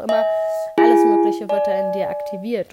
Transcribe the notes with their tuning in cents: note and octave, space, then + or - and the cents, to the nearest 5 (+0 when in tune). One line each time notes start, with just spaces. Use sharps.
E5 -45 G#5 +0
E4 +45 G#4 -35 G#5 +0
D5 +0 G#5 +25